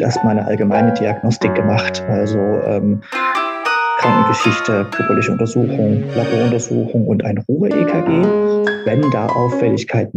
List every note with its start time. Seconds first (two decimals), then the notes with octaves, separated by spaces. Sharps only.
0.13 F#5 A5
0.71 B4 C#5 F5 G5 G#5
1.09 G#5
1.41 F#2
3.12 C4 F4
3.35 E4 G4
3.65 A#4 F#5 D#6
4.02 B3 A4 C5
4.40 F4 C#5 D#5
4.92 E4
5.52 C#3
6.04 A#4 C#5 D5 F#5 D#6 G6
7.71 D4
7.89 F4
8.06 F1
8.23 G#3
8.67 G#6
8.87 C5
9.03 C6
9.29 B5
9.52 C#4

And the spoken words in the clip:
erstmal eine allgemeine Diagnostik gemacht, also ähm, Krankengeschichte, körperliche Untersuchung, Laboruntersuchung und ein Ruhe-EKG. Wenn da Auffälligkeiten